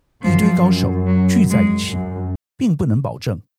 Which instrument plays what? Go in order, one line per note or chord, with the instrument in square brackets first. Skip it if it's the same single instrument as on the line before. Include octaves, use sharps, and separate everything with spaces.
[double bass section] F#2 [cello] F3
[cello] F#3
G#3
[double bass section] F#2